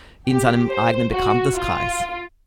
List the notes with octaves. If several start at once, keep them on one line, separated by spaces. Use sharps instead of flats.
G4
C5
F#4
F4